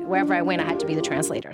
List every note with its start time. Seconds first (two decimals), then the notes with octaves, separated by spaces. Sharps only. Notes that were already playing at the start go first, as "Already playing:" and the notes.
Already playing: F4
0.14 D4
0.29 D4
0.43 D4
0.58 F4
0.68 G4
0.79 A#4
0.89 G4
1.00 F4